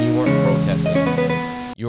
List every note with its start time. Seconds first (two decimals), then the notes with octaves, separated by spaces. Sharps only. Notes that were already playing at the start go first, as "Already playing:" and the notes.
Already playing: D#4 D#5
0.26 E2 C#3 E3 G#3 C#4 C#5
0.86 D#5
0.95 C#4 C#5
1.06 B3 B4
1.18 B3 B4
1.30 B3 B4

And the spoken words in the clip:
you weren't protesting. You